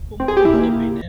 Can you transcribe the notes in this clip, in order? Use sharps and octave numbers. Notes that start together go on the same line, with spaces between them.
C4
G#4
G4
E4
A#3